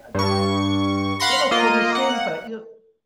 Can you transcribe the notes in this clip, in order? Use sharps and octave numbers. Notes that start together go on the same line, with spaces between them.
G2 C#6
F5 F#5 B5 C6 A#6
A#3 F4 D#5
A#3 F#5